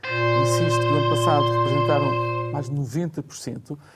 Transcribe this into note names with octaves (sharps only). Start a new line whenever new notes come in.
A#2 C5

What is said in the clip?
insisto que o ano passado representaram mais de 90%,